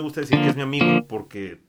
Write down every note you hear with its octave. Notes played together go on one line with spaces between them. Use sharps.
D3 F3 A#3
D3 F3 A#3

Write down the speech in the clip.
gusta decir que es mi amigo porque